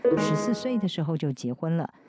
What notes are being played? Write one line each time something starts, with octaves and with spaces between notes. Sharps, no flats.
B3
D#3
G#3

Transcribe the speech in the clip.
十四岁的时候就结婚了，